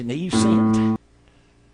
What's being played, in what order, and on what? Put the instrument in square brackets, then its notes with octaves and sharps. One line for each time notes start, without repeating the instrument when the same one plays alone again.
[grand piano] A2